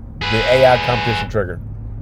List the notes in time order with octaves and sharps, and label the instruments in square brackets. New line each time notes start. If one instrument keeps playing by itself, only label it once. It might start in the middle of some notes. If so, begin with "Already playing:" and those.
[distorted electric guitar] G#4 B4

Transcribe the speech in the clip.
the AI competition trigger.